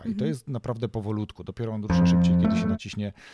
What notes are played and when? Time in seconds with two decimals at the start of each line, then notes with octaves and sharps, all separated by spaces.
1.90 F2
2.44 A3